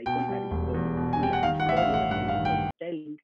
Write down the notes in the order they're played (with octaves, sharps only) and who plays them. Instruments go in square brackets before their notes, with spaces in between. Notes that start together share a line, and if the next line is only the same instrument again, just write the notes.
[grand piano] B2 G5
G3
E1
E2
B2
G#5
G3 G5
F#5
D#3 F5
F#5
A1 E5
F5
A1
F#5
G2 F#5
F5
D#3
G5